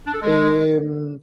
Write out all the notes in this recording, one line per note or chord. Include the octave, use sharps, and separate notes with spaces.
D4
A4
G#3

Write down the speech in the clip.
Eh,